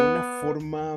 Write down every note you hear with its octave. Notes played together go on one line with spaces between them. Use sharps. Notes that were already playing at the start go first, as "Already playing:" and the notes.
Already playing: B3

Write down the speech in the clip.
una forma